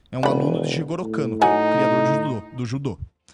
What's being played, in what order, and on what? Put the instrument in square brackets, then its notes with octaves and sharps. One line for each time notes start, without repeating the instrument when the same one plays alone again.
[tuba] E1 [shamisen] D3 B5
[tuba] A2
[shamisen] F#3 F#5 G#5 [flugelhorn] D#4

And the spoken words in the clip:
É um aluno de Jigoro Kano, que é o criador do judô. Do judô.